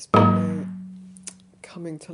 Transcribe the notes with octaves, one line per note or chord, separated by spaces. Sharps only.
G#2 F#3 A#3